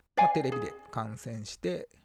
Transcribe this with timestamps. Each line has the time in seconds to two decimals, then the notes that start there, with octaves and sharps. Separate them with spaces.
0.17 D5 F5 G#5
0.52 G#4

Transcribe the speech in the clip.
まあ、テレビで観戦して